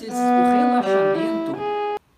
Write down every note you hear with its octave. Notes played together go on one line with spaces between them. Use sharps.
B3
G3
E4
G#4